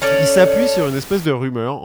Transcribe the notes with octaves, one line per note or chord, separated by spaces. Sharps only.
C#4 A4 C#5 D5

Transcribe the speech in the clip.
il s'appuie sur une espèce de rumeur.